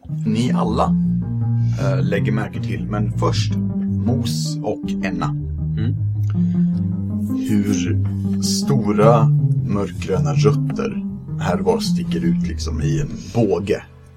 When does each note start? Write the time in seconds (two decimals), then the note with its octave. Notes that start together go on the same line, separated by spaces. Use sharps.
0.09 D#3
0.27 A#3
0.47 F3
0.66 D#2
0.85 F3
1.04 A#1
1.22 A#2
1.41 A#2
1.60 A#1
1.80 C3
1.98 F2
2.17 C3
2.36 F1
2.54 A#2
2.75 A#1
2.93 A#1
3.12 A#1
3.31 G#1
3.50 G3
3.70 G3
3.88 G2
4.06 A#3
4.26 D#3
4.45 D4
4.64 D4
4.83 G3
5.02 D4
5.21 D3
5.40 D#2
5.58 D#3
5.78 G#2
5.97 G#2
6.15 G#2
6.34 F3
6.54 F3
6.73 G2
6.92 G2
7.10 G#3
7.30 C4
7.49 G#3
7.67 C4
7.86 G2
8.05 G2
8.24 G3
8.43 G3
8.62 G#3
8.82 G#3
9.00 D3
9.19 D3
9.39 C3
9.58 F2
9.76 F2
9.95 F2
10.15 D3
10.34 D3
10.52 C4
10.71 G#3
10.91 G3
11.09 F1
11.28 D#3
11.47 G3
11.67 G#3
11.85 F3
12.04 F3
12.23 F3
12.42 D#2
12.61 D#2
12.80 D3